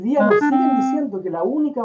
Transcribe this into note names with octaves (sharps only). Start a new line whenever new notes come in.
G#3
G#4
D4
C4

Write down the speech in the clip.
día nos siguen diciendo que las únicas